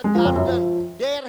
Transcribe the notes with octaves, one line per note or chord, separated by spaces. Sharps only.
G#3
F3
F2
F#2
F3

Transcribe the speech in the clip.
a garden. There